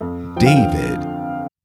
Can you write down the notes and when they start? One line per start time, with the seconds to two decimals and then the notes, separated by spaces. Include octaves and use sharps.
0.01 F2
0.36 D3 F3 G5
0.46 F5
0.57 G5